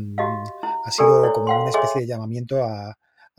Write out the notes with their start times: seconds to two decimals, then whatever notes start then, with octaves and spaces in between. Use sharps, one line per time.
0.18 F#4 G4 D#5 F5
0.63 E4
0.98 G4 A4 A#4 D5 G#5 A#5
1.23 E4 C#5 D5
1.47 F5 G5 C6
1.74 G#4 C#5 D#5 E5 G#5 C6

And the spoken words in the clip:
ha sido sido como una especie de llamamiento a,